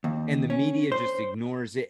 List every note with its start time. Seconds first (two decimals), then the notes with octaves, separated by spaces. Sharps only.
0.04 D#2
0.50 C#4
0.92 C5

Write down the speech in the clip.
and the media just ignores it.